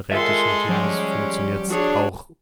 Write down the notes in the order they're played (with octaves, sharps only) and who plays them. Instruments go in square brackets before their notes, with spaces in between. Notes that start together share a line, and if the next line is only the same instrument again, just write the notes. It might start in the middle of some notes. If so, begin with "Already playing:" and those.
[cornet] G#3 [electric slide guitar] F4 A#4 E5 [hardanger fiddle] A4 C6
[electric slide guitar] F3 G3 [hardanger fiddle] C#4 G4
[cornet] D4 [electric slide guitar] F#4 G#4 [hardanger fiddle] C#5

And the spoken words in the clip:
rätischen Limes funktioniert es auch